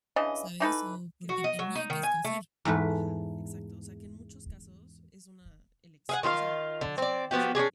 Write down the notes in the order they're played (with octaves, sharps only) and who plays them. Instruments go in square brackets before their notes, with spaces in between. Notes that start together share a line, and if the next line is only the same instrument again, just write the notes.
[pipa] C#3 E3 D4 D#5
E3 D#4 A4 B4
[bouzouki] F#4
D#5
F#3
D#4
D#3
G#5
A3
[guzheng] E2 G#2 A3 B4
[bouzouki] G#4 F5 F#5
D#3 F4 G#4 F5
D3
C4 D5
F3 B3 F#4 G4
C#4 D4 G4 G#4